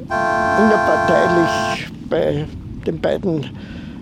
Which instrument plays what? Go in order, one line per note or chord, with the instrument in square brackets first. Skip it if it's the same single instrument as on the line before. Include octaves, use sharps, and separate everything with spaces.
[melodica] A3 F4 G5